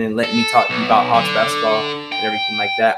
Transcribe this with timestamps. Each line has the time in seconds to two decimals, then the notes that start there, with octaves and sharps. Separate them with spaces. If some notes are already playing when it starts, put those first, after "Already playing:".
0.23 A4
0.70 B1
1.14 D3
2.12 G5